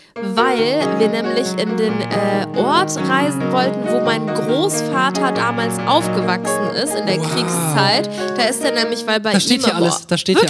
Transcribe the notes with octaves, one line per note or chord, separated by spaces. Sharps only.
A#3
F#4 A#4
D#3
F#3 C#4 G#4 D#5
G#3
F#4 C#5
F#3
A#3 F#4
A#2
G#3 D#4 G#4 D#5
D#3
G#3 F#4
D#3
F#3 C#4
C#3
F#3 D#4 A#4
G#3
D#4 F#4 D#5
D#3
A#3 F#4 D#5
D#3
A#3 D#4
F#3
C#4 G#4 D#5
A#2
F#3 A#3
A#2
F#3 D#4
A#3
D#4 G#4 C#5
A#3
D#4 G#4
A#3
D#4 F#4 D#5
C#3
G#3 D#4 G#4
G#3
F#4 C#5
A#3
D#4 A#4
A#3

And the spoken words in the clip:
weil wir nämlich in den äh, Ort reisen wollten, wo mein Großvater damals aufgewachsen ist in der Wow. Kriegszeit. Da ist er nämlich, weil bei Da steht ihm hier im alles, da steht hier